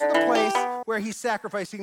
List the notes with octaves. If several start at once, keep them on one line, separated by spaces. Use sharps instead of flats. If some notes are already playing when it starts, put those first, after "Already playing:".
Already playing: D3
E3
G4
B3